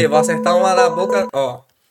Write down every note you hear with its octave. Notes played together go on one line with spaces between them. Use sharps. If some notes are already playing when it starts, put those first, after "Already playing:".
Already playing: A3
B4
C5
B4
B4